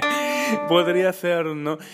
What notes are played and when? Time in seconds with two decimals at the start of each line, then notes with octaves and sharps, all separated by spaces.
0.02 D4